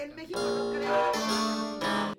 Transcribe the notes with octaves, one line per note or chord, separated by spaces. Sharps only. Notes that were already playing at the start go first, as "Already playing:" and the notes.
A#1 F5
A#2 C#3 G5
A3 D4 A4
G#4 F5 F#5
G#2 C3 E3 G#3 B3